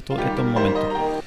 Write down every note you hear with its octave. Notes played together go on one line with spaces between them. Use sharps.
F4
D#3 G3 A#3 G4
A#4
D#3 G3 A#3 C5
D#5
A#5
D#3 A#3 G5